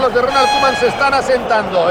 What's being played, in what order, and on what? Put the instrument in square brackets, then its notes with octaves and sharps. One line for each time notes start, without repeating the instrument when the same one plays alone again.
[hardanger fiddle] G#5